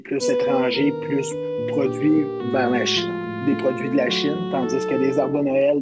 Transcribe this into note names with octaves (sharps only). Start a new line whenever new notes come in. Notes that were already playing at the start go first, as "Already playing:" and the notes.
B3 B4
B3
D#3 A#4
D#3
D4 B4
A#2
D4 G4
A#3
A2 F#4
G#3
F3 F4
A2
A3
A3
F#3 F#4
F#3
D#4 A4
D#4
D#4
D#4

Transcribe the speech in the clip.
plus étranger, plus produit vers la des produits de la Chine, tandis que des arbres de Noël,